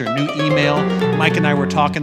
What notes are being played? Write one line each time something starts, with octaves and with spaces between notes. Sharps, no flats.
E5
D#5
D5
C#5
E2 C5
A#4
F#3 G4
A#4
B2 A4
G#4
A4
F#3
F#2